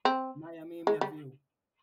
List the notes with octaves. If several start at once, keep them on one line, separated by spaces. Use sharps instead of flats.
C4
G#3
G3